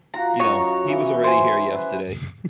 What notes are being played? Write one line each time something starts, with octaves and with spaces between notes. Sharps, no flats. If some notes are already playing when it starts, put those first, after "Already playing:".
F4 F#4 A#5
F#2 C#5 D#5 A#5
C#3 E3
C5 G#5
B4